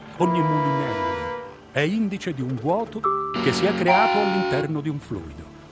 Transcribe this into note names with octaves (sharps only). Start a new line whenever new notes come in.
A#3 E4 B4
G4 D6 E6
F#3 A#3
F#4 F5 G5 A#5 D7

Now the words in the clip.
ogni mulinello è indice di un vuoto che si è creato all'interno di un fluido.